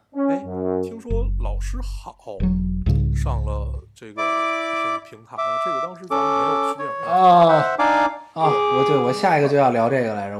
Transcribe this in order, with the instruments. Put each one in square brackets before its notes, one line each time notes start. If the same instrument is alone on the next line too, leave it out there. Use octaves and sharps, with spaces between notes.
[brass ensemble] C#4
F#2
[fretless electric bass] F#1
E1 F#3
C2 G#2 C#3
[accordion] E4 D5 D6
[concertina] E5 D6
C#4 A4 D6
C#5
C5 E5 F#5
D4 D#4 D5 F5 G#5 D6
[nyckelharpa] G#4 D6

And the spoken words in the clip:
哎，听说老师好上了这个平平台了，这个当时咱们没有去电影院。啊啊，我对我下一个就要聊这个来着。